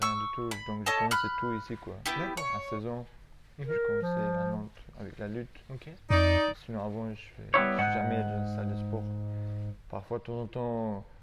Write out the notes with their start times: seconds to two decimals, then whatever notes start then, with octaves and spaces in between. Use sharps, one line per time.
0.02 C#6 E6
0.51 B5
0.86 A4 C#5 D#5 A5
1.11 B5 F6 F#6
2.06 B3 E4 G4
2.37 C#5
3.65 A#4
4.02 F3
6.10 F2 D#4 D5
7.54 G3 B3 E4 C#5
7.78 G#2 G#3 F#5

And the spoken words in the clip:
rien du tout, donc je commençais tout ici, quoi. D'accord. À 16 ans, mhm. je commençais à Nantes avec la lutte. Ok sinon, avant, je ne suis jamais dans une salle de sport. Parfois, de temps en temps,